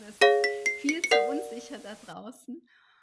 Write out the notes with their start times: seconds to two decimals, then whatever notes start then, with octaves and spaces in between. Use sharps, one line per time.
0.21 G#4 C#5 F5 A#6
0.44 B6
0.66 C7
0.89 C#7
1.04 C#7
1.11 A#4 D5 F#5 C7